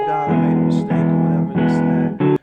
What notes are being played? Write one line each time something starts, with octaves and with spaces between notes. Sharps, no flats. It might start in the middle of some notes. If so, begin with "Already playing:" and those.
Already playing: G#4
F#2 E3 G#3 B3
F#2 E3 G#3 B3
F#2 E3 G#3 B3
D3 F#3